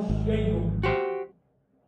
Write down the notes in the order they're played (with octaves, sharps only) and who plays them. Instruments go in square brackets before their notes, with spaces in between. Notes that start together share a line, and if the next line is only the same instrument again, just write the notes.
[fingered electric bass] G#1
[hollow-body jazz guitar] F#4 G4 C5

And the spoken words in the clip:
cheio,